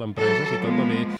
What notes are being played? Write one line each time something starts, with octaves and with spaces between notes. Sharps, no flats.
E3 F#3 A4
F3 G#3 A#3 B3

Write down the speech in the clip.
l'empresa, si tot va bé,